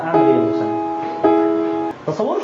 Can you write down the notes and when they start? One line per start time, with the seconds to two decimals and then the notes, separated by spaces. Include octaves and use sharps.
0.14 E4 G#4
1.24 E4 G#4